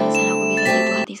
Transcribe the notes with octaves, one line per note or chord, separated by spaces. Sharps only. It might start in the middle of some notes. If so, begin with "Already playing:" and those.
Already playing: D3 A3 C4 E4
E7
A6
B2 A3 C4 G4 B6